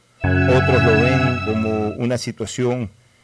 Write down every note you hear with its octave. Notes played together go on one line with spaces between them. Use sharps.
F#2 C#3 E5 F#5 G#5 E6